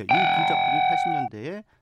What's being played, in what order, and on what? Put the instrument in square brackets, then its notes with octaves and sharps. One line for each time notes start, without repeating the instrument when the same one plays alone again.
[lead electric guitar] F#5 G5